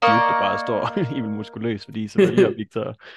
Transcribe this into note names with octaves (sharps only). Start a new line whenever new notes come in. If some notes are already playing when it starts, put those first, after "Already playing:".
A#3 D5 D#5 C#6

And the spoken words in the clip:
dude, der bare står helt muskuløs, fordi selvfølgelig har Victor,